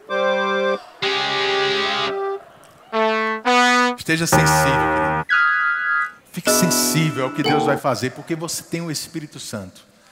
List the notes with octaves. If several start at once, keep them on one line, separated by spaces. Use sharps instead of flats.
G3 C5 D6
G#3 C#4 G4
A3
B3
D#2
D#6 F6 F#6 G#6 B6
B2 D4 E4 G#4 D#5 E6
D#2 A4 F#5 G5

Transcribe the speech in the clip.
Esteja sensível, querido. Fique sensível ao que Deus vai fazer, porque você tem o Espírito Santo.